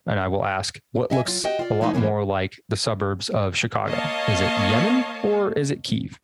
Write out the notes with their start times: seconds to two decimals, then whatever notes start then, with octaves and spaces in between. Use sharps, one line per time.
1.10 D#5 E5 F#5 G#5
1.25 F#3 F4
1.44 F#4 G4 D#5 G5
1.59 F4 D5
1.81 E3 G#3 A3 D#4
1.94 F#2 A2 E3 A#3 C#4
3.87 A#3 C#5 D#5 F5 A5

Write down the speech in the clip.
And I will ask, what looks a lot more like the suburbs of Chicago? Is it Yemen or is it Kiev?